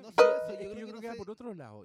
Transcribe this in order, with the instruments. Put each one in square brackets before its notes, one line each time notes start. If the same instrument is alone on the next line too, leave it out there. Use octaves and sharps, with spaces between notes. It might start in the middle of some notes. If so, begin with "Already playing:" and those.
[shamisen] A#4 B4 D#5